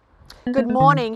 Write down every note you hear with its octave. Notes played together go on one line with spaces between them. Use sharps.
B3
A#3
A3
D#3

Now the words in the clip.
Good morning.